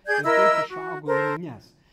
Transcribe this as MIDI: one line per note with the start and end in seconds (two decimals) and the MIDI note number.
0.06 0.19 68
0.06 0.19 74
0.06 0.19 91
0.06 0.19 92
0.23 0.60 64
0.23 0.60 70
0.23 0.60 75
0.23 0.60 88
0.69 0.97 66
1.07 1.34 69
1.07 1.34 70
1.07 1.34 72